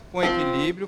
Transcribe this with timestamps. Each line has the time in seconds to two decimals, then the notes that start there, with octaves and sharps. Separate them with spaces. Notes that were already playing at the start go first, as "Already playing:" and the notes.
0.23 F3 C4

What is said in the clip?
com equilíbrio,